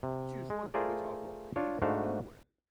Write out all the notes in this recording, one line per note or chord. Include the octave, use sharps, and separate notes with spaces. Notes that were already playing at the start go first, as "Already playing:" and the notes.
C3
G#3
A3 F4 G#4 A#4 C5 D5
D4 F4 C#5
G#2 A3 D4 F#4 C5 F5